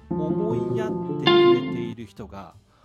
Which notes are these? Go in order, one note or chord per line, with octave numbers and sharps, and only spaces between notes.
F3
F3
B2
B2
F3
D3
G3 F4
C4
F3